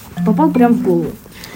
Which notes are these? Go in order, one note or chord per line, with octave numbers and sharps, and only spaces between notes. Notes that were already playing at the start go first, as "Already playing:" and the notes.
F3
B3